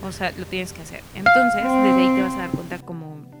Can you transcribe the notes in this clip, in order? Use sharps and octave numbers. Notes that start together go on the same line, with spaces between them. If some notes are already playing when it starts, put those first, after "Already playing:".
F5
C4